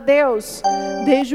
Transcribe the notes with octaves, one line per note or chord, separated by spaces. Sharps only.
G3 C#4 D5 G5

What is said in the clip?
Deus, desde